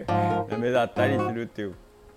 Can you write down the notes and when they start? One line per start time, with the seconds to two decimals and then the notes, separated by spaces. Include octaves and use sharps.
0.08 G#2 F3 D5
0.30 A#4
0.52 G#4
0.75 F4
0.96 G#2 F3 F4
1.19 F#4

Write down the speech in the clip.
目立ったりするっていう、